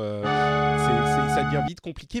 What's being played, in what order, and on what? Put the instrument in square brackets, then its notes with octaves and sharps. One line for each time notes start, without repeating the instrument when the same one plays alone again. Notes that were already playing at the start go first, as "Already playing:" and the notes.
[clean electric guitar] D2 D5 [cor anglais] G#4 [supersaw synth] F#5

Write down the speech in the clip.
euh, c'est, ça devient vite compliqué.